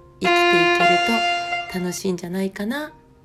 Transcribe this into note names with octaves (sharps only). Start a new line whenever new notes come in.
F4
F5